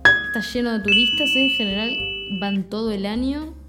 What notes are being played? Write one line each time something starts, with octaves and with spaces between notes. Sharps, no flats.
G#6
E7 F#7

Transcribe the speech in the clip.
está lleno de turistas, en general van todo el año.